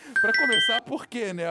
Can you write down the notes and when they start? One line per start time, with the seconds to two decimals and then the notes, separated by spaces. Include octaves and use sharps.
0.16 G6
0.34 B6
0.53 G7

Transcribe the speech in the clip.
pra começar, por quê, né?